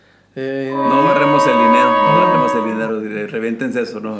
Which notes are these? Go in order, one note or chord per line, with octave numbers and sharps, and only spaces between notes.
D#4 C#5 B5